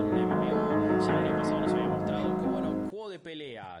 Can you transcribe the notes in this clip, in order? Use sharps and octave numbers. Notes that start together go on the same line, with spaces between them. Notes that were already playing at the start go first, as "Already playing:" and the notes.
Already playing: G#2 A3
F#3
G#1
A3
G#2
F#3
G#1
A3
G#2
F#3
G#1
G#2
F#3
C4
G#2